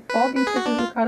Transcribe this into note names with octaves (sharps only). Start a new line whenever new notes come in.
B4
B4
G#4
F#4
D4
F4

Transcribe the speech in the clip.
podem prejudicar